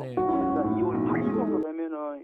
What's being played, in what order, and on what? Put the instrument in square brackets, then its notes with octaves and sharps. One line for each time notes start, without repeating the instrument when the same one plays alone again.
[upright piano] F#3 [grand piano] F#4
[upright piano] C#4 [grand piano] E4
[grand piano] F#4
[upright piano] G#2
A2
F#3
B1
[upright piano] E3 [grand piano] G#4
[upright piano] G#3
[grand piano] A4
[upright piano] D#4